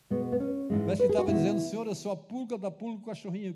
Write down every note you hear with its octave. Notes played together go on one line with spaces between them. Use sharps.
B2 G#3 B3
B3
C#4
G#2 E3 G#3
B4
G#4
F#4
B2 G#3 E4